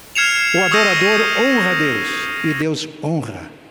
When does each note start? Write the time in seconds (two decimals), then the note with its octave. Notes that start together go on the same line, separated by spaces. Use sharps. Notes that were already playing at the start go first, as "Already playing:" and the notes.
0.15 F6 G#6 C7 C#7 E7 F7
0.71 C#6 D#6 E6 G6 A#6 D#7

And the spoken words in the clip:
O adorador honra a Deus e Deus honra